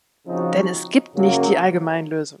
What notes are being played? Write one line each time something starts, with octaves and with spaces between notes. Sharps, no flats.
C#3 F3 C4 D#4 F#4
F#2 C#3 F#3 A#3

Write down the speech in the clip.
Denn es gibt nicht die Allgemeinlösung.